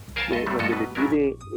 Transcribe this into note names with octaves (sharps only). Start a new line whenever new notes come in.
G#4 A#4 C5 F5 G#5 A5
G2 A4 D#5
A2 C3 D#3 F#3 G3 A3
G2 F3 F#4 A4 D#5
B2 F#3 B4
C#3 F#3 G#3 D4 E4 A#4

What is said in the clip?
eh, donde le pide eh,